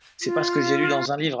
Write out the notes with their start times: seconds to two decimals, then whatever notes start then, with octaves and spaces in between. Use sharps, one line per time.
0.22 F4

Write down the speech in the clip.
c'est pas ce que j'ai lu dans un livre.